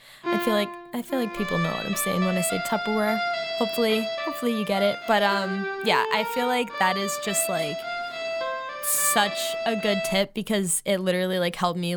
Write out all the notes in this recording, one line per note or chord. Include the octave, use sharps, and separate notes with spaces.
F4
F4
D5
E5
D5
E5
F5
F5
E5
E5
D5
F5
E5
G4
A4
A#4
D5
E5
E5
F5
E5
C5
D5
D5
E5
E5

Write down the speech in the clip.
I feel like I feel like people know what I'm saying when I say Tupperware. Hopefully, hopefully you get it. But um, yeah, I feel like that is just like such a good tip because it literally like helped me.